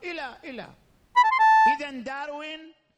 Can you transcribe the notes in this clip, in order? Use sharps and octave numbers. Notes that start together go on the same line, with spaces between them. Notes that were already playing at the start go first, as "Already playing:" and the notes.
B5
A5
C6
A5